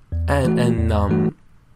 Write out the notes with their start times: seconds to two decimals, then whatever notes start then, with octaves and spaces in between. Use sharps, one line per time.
0.12 E2
0.45 E3 A3 F#4
0.77 E2
1.10 E3 A3 F#4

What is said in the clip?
and, and, um,